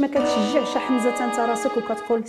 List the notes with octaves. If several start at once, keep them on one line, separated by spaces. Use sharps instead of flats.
B3 D#4 D5
G#4